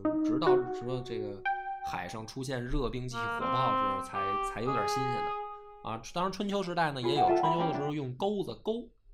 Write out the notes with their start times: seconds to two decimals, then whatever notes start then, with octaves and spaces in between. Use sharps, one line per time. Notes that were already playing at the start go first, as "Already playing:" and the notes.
0.05 D#4
0.47 F#4
1.45 G5
3.13 A#3
3.41 C4
4.14 G4
4.68 G#4
7.02 F4 G#4 B4
7.15 E4 G4 F#5 G5
7.27 F4 A4 E5 A5
7.43 G4 E5 A#5 B5
7.58 C#4 G4 C5 A#5
7.74 D4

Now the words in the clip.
直到说这个海上出现热兵器火炮时候才才有点新鲜的啊。当然春秋时代呢也有，春秋的时候用钩子钩，